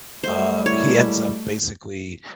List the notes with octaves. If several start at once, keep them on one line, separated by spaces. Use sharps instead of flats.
G3 A3 F#4 C5 D#5
G#3 A#3 E4 C#5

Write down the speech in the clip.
Uh, he ends up basically